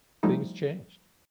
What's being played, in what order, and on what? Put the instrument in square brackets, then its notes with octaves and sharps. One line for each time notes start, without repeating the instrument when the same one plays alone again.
[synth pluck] F3 G3 A3 D#4 E4